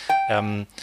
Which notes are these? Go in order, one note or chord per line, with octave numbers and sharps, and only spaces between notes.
G5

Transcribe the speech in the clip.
ähm,